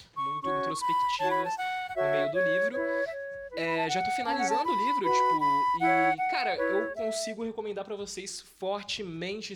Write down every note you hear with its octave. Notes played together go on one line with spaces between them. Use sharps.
C#6
C#4 F#4 C#5 C#6
B5
F#4 C#5 A5
B5
A5
F#5
F#5
F#4 A4 C#5 E5
C#5
E4 B4 C#5
E5
C#5
B4
E4
B5
A5
F#5
C#4 A4 C#5 A5
F#5
A5
B5
F#4 B4 B5
B5
E4 C#5 F#5
F#5
E4 B4 C#5
E5